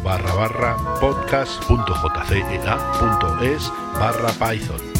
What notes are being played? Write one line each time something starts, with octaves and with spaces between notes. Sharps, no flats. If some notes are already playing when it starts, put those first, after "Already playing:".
Already playing: F4
F5
A3 D5
A3 D5
A3 B4
C#5
B4
F4 C#5
B4
A3 A4
G#4 F5
F4 G#5
B5
C#4 A5
G#4 B5
A5
B5
F4 A5
F4 G#5
G#4 F5
C#4 D5
F5
D5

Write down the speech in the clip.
podcast.jcea.es barra python.